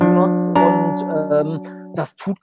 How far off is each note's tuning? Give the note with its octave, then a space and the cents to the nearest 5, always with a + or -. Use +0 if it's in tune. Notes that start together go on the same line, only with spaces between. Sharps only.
F3 +35 D4 +0
F#3 +0 D4 -35 A#5 +0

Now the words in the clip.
Donuts und ähm, das tut